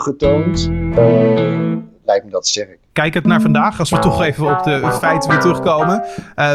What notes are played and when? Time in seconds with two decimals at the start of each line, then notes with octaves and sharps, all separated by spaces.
0.24 G2 E3 A3
0.54 E1 A3
0.93 B2 G#3 A3 B3
1.38 E3
3.25 A3
3.92 A2 E3
4.44 F#3 F#4 C#5 A5
4.83 B2 G3 B4
5.04 C4 C#4 A4
5.29 C3 G3 G4 A#4 B4
5.79 G4 D#5 F5 G5 A#5